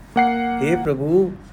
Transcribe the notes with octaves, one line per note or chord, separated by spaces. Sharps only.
A#3 F#5 C7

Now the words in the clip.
हे ਪ੍ਰਭੂ,